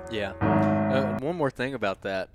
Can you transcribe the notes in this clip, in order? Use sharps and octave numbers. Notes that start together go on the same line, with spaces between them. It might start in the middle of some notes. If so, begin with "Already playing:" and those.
Already playing: E2 F#3
G#1 G#2 D#3 F#3 A3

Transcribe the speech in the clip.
Yeah. Uh, one more thing about that.